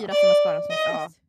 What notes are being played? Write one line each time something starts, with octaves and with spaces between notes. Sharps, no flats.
D5
D#5